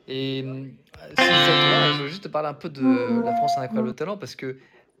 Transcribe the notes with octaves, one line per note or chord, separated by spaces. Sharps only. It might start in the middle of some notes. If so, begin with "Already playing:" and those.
C4 F4
D3
C4
B4
A#3
F5
A3